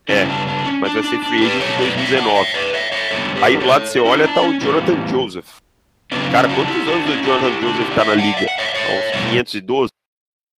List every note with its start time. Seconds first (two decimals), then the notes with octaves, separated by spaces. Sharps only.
0.09 C#3 G3 B3 C#4 E4
0.29 D4
0.47 D4
0.65 C#4
0.85 D4
1.04 D4
1.23 D4
1.37 A4
1.41 G4 B4
1.60 B2 F#3 A3 A4 C#5
1.79 B4 D5
1.98 C#5 E5
2.17 D5 F#5
2.35 C#5 E5
2.54 B4 D5
2.73 C#5 E5
2.92 C#5 E5
3.11 D3 G3 B3 A4 C#5
3.36 G4 B4
3.60 A4 C#5
3.97 F#4
4.05 C#4 E4
4.24 D4
4.42 C#4
4.61 A2 E3 G3 B3
6.12 C#3 F#3 B3 D4
6.30 C#4 E4
6.49 D4 F#4
6.68 E4 G4
6.87 D4 F#4
7.05 C#4 E4
7.24 D4 F#4
7.43 E4 G4
7.62 D3 A3 D4 F#4
7.75 F#4
7.80 E4 G4
7.91 D5
8.00 C#5 E5
8.18 D5 F#5
8.37 E5
8.47 F#5
8.58 C#5 E5
8.68 D5
8.74 C#5 E5
9.12 B2 G3 B3 C#5 E5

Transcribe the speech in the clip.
É. Mas vai ser free agent em 2019. Aí do lado você olha, tá o Jonathan Joseph. Cara, quantos anos o Jonathan Joseph tá na liga? Há uns 512.